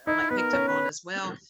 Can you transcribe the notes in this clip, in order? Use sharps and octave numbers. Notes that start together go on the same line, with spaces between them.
D#4 E4
B3 B4
A#4
C#4
B4